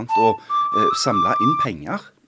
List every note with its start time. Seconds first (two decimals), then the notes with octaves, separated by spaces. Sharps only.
0.08 A5
0.49 D6
0.70 D6
0.90 E6
1.11 D6